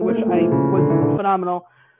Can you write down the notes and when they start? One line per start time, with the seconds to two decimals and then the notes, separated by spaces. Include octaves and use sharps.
0.01 A3
0.08 A#3
0.16 A3
0.27 F3
0.34 E3
0.42 F3
0.51 C#3
0.77 D3
0.90 E3
1.02 D3